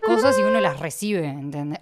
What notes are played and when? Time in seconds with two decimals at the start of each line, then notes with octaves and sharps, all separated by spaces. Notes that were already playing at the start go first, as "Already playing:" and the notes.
0.03 A4
0.09 F4
0.16 A4
0.22 C5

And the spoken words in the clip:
cosas y uno las recibe, ¿entendés?